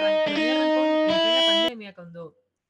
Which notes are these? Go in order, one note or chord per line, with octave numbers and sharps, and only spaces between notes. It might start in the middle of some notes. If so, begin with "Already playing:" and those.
Already playing: D#4
D4
D#4
E4